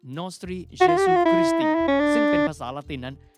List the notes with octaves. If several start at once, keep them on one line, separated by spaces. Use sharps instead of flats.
F#4
F4
G4
F#4
F4
E4
D#4
E4
C#4
D4